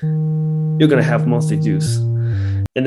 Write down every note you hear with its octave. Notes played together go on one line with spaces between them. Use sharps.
D#3
D#3
A#2
G2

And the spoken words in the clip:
you're gonna have monthly dues, and